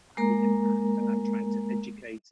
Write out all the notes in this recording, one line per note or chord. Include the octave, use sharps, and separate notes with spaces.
G#3 A#3 A#4 A#5